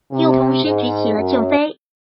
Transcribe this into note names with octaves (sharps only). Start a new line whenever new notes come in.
C3
G#2
F#2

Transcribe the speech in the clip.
又同时举起了酒杯。